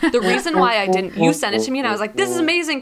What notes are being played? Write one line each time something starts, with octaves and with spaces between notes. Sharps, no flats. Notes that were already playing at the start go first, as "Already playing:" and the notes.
F#3
F#3
F#3
E3
A2
A2
B2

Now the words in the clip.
the reason why I didn't, you sent it to me, and I was like, this is amazing.